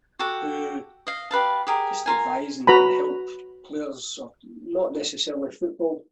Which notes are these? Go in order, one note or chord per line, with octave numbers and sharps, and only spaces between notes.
F#4 G4 A4 F#5
D#5 F5
G4 B4 F5 A5
G4 G#4 A#4
F4 A#4 G#5
F#4 B4 A#5 B5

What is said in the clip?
who just advise and, and help players, not necessarily football.